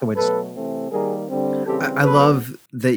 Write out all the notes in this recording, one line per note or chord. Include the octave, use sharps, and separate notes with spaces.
B2 F#3 A3 A4 B4
C3 E3 A3 C4
D#3 G3 A#3 G#4 A#4
D3 G3 C4
C#3 E3 G3 C4 G4 A4
C#3 F#3 B3 A4 B4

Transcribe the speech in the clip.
the way to. Start. I love that